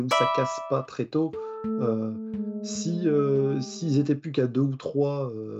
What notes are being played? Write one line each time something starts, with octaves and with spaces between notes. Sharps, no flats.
D5 E5 B5
A4
A3
G#3
G#3
G4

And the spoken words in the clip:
où ça casse pas très tôt, Euh, si euh, s'ils étaient plus qu'à deux ou trois